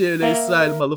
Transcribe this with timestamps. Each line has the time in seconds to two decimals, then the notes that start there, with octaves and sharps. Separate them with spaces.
0.22 A#3 E5
0.61 A#4